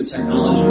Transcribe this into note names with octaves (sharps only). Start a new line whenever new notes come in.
E2 D#3 F#3 A#3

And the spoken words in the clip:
of technology,